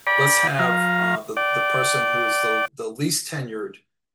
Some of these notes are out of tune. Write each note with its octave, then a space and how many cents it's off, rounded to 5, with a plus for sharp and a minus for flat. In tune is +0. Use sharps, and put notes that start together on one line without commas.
D5 +0 G5 +20 B5 -30
F3 +40 F5 +0 A#5 +10
D5 -5 G5 -40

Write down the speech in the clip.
let's have uh, the the person who is the the least tenured